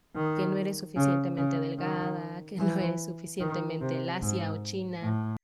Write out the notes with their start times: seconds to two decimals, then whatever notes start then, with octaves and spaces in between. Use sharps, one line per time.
0.15 D#3
0.97 C#3
1.38 C#3
1.78 D#3
2.59 E3
3.40 D#3
3.81 C3
4.21 G#2
5.03 A2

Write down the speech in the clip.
que no eres suficientemente delgada, que no eres suficientemente lacia o china,